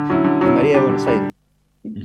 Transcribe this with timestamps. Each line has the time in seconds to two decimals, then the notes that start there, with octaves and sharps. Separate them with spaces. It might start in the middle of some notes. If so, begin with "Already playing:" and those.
Already playing: D3
0.10 F#3 C#4 E4
0.25 D3
0.41 F#3 C#4 E4
0.58 D3
0.74 G3 D4 G4
0.90 D3
1.06 G3 D4 G4